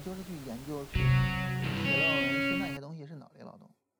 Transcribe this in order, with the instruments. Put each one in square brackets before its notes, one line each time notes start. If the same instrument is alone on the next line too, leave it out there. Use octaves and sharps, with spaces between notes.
[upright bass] C3 [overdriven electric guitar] F#3
[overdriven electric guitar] G2 E3
C#4